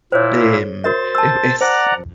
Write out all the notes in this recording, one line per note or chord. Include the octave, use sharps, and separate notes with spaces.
A#2 E4 C5 C#5
F#4 A#4 C5 E5 A6
A5 E6
C5 D5 F#5 A#5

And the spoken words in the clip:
Em, es,